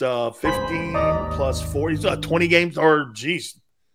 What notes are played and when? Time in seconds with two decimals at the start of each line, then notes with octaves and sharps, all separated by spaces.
0.44 D1 C#2 G2 C5 G#5 B5
0.94 G#1 D#2 G#2 D5 D#5 A#5
1.74 G2